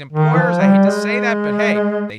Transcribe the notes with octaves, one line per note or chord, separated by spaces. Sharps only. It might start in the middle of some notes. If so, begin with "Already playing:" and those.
D#3
F3
G3
G#3